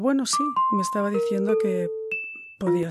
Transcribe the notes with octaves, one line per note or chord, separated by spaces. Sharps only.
D6
C6
A#4
A4
E7
F4